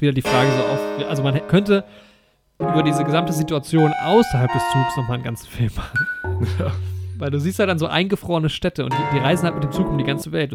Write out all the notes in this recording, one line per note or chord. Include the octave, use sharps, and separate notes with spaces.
G#2 D4 D#4
D#3 E3 F4 G#4 C#5
F#5 G5
F4 A#5
F#6
F#2
G#2 D3 F5 A#5
F#3 A3 E4